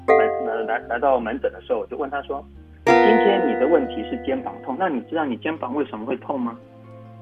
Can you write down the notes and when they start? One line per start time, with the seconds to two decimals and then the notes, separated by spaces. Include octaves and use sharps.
0.08 G4 A4 D#5 F5 F#5
2.87 B3 F4 A#4